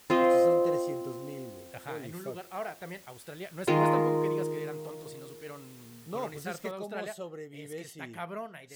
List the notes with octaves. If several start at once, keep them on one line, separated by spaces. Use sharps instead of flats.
C4 F4 C5 D#5
D#3 G#3 F4 A#4